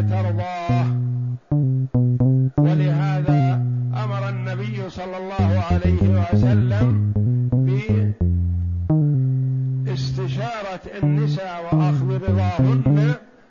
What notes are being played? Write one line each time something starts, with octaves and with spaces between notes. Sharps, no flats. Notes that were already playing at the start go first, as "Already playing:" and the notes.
Already playing: G#2
B2
D3
C3
B2
B2
C3
D3
D#3
D3
D3
C3
B2
G2
F2
F2
G2
G#2
B2
G#2
B2
G#2
B2
G#2
G#2
B2
B2
C3
G#2
F2
D#3
D3
C3
D3
D#3
D3
C3
G2
C3
C3
D3